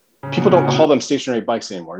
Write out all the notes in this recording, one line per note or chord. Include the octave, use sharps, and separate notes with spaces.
C#3
B2
C#3
B2